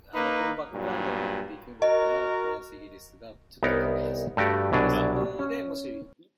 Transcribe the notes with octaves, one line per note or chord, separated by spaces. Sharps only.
A#3 D#4 B4
G2 A#2 F#3
F#4 A#4 D#5
C2 B3 D#4 A#4 C#5
G2 A3 F#4 G4 D5
C2 B2 F#3 D4 G#5
C#4